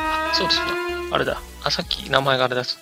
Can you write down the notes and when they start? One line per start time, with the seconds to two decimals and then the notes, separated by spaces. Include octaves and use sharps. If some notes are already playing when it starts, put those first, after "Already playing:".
Already playing: D#4
0.26 E4
0.57 F4